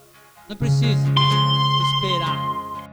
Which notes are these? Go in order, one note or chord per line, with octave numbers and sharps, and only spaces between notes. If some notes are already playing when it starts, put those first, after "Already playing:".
C#3
C6